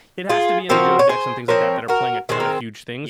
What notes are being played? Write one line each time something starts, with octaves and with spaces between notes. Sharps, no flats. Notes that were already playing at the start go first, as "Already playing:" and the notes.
F4 G#4
F3 C4 F#4 A#4
C#5
G#4 C5
F3 C4 A#4 C#5
F#4 A#4
D#3 G#3 C4 G#4
A#4